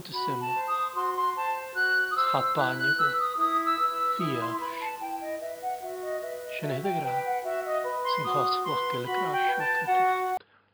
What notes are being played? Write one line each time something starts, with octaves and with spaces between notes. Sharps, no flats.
F#4 B5
A5
C5
D#6
F#4 C6
C6
C5 A5
F#4 F#6
D#6
C5 E6
E4 F#6
F#6
B4 E6
D#6
E4 D#6
E6
B4
E6
E4 D#6
C6
B4 B5
A5
E4 G5
D#5
B4 E5
F#5
F#4 E5
D#5
B4 E5
D#5
F#4 E5
G5
B4 G5
F#5
F#4 E5
D#5
B4
C6
F#4 D#6
B4 C6
F#4 B5
G5
B4
A5
F#4 F#5